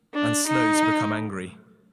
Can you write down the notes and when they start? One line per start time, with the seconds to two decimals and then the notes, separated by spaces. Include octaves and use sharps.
0.14 D4
0.47 D#4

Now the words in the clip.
and slow to become angry,